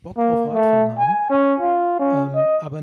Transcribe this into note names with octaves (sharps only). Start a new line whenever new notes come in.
A#3
A3
G#5
C#4
F4
C#4
D#5